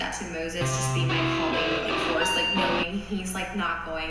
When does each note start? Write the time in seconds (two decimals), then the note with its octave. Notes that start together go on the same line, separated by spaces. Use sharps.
0.61 C3
1.09 E4 F#4
1.54 A4 C5 E5
1.90 D#4 E4 F#4 G4 A4
2.22 A#5
2.57 G3 B3 C#4 F4 C#5 D5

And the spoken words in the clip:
that to Moses just being my calming like force, like knowing he's like not going